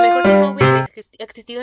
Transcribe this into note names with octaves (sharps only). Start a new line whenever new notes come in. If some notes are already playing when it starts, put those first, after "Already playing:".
Already playing: F4
G3
C3